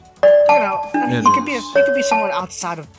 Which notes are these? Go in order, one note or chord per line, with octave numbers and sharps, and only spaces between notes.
D5
A5
D4
C6
C#5
A5